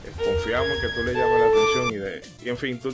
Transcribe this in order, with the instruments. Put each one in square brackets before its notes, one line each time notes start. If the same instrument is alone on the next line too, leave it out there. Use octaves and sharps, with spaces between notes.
[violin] A#4
G#6
[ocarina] A4 [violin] A5
[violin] D6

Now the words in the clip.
Eh, Confiamos en que tú le llames la atención y, de, y en fin, tú